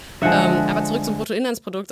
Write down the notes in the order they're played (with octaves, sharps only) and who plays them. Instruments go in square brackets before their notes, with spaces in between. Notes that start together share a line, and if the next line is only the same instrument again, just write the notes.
[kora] D3 F3 G#3 E5 F#5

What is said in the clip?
Ähm, aber zurück zum Bruttoinlandsprodukt.